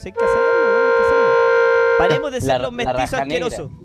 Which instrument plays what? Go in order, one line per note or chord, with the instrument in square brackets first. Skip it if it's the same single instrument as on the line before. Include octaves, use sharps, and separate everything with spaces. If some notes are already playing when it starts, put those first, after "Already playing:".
[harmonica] A#4 C5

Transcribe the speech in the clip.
Si hay que hacerlo, weón, hay que hacerlo. Paremos de La- ser los la mestizos asquerosos.